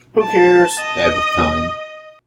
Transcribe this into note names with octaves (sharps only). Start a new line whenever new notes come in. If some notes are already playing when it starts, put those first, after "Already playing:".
A5
D#5